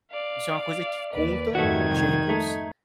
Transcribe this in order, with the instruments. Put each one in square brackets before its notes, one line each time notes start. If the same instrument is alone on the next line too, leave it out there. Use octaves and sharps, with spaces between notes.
[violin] D5 F5
[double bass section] D#2 [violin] B4 D5
[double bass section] F2 G#2 G3 [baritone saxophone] D#3 [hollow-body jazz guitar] A3 F#4 [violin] G#6
[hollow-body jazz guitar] C2
A3 D#4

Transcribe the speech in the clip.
Isso é uma coisa que conta a Champions,